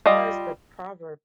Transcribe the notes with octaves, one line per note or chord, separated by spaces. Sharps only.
G3 F4 D#5